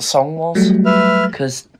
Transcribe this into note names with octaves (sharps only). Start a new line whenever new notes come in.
F#3 G3 A3
B4 E5 F6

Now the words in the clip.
song was because